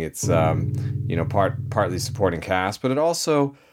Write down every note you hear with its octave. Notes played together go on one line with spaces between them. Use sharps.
G2 A#2 C#3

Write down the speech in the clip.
It's um, you know part partly supporting cast, but it also